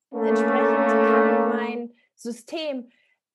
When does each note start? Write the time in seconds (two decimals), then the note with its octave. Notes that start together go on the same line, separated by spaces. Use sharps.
0.14 A3 A#3 C#4